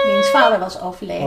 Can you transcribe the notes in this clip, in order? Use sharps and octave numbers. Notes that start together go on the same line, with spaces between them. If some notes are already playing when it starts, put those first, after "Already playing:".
Already playing: C#5
D#5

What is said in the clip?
Wiens vader was overleden.